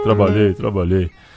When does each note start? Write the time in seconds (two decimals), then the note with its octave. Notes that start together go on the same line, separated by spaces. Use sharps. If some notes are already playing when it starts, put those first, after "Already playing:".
Already playing: G#4
0.10 G#2
0.27 G#3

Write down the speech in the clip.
Trabalhei, trabalhei.